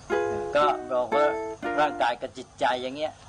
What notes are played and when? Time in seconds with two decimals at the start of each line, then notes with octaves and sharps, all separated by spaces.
0.10 F4 G#4 B4
0.61 D#4 F#4
1.12 E4 A4
1.63 D4 F4 A#4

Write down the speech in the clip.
ก็บอกว่าร่างกายกับจิตใจอย่างเงี้ย